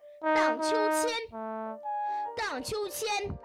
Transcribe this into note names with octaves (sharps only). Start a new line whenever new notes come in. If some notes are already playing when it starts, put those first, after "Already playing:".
D#4
D#4
A3
G#5